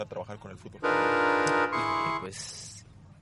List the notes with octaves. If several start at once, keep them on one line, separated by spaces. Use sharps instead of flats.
D4 D#4 F4 G#4 A#4 B4
E4 G#4 C6 C#6